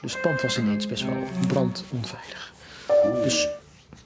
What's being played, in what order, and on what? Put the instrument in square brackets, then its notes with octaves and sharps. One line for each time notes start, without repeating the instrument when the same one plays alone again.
[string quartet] C5
G#3
C3
F#3
[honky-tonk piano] D5